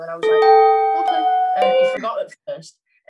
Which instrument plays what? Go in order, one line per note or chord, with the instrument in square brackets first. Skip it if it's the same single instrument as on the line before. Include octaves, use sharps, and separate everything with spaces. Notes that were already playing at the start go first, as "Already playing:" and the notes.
[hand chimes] A4
G5
F#5
C5